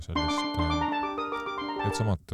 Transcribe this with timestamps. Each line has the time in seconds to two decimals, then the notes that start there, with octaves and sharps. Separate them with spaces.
0.15 D4 C6
0.28 D4 D6
0.38 C6
0.44 D4
0.59 D4 C6
0.70 D6
0.74 D4
0.81 A#5
0.88 D4 A5
1.03 G4 D6
1.18 A#4 D#6
1.32 A#4 D6
1.46 G4 D6
1.58 C6
1.61 D4
1.69 A#5
1.76 G4 A5
1.90 A#4 A5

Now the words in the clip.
sellist äh, needsamad